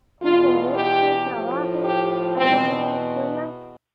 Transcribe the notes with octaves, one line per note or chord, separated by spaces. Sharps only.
E2 B2 F4
G4
A2 F3
G4
E2 B2 C4